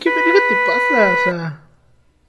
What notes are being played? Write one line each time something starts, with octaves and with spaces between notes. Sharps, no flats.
B4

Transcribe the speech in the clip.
¿qué verga te pasa? O sea,